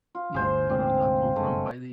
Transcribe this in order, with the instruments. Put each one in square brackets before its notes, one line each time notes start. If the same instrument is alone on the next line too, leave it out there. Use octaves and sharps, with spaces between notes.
[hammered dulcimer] F4
[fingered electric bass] G1 D2 [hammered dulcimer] G#4 C5
[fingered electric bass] D2 G#2 C3 [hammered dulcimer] C4
[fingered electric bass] F#1 G2 [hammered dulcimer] G#3 A3